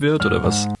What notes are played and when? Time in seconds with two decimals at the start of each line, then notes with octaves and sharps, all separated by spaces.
0.20 G#2 F6
0.45 G#2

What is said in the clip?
wird oder was?